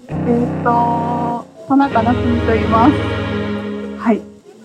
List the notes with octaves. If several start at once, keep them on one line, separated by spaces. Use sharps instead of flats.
F#2 D#3
E2 G#2 G#3 C#4 A#4